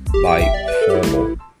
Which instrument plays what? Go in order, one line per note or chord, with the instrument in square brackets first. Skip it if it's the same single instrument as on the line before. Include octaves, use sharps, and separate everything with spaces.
[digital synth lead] G4
G5
E5
D5
B4
A4
G4
E4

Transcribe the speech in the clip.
by FOMO,